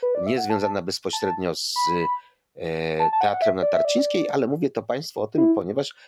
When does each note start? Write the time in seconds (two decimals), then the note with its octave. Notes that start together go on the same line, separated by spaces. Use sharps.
0.02 B4
0.15 D5
0.27 E5
0.38 F#5
0.50 A5
1.13 A5
1.76 B5
3.00 A5
3.13 A5
3.21 F#5
3.33 F#5
3.42 E5
3.62 D5
3.74 E5
3.85 D5
5.38 E4